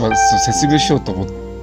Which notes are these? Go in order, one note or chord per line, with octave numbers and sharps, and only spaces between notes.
G5